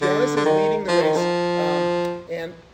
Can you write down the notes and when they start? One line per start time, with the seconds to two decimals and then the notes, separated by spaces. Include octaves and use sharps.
0.01 D3
0.37 D3
0.45 D#3
0.88 F3
1.02 D#3
1.16 F3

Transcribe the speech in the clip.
Jonas is leading the race, um, and